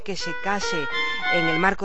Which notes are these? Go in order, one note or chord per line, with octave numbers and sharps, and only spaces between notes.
B4
A#4
C6 A6
F#5 C6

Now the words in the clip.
que se en el marco